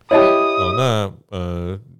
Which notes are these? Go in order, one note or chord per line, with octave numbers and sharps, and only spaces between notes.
E4 G4 C#5 D#5 A5 D#6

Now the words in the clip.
是，哦，那呃，